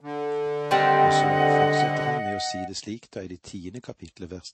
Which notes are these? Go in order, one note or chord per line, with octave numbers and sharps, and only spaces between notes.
D3
D#3 G3 C4 D#5 F#5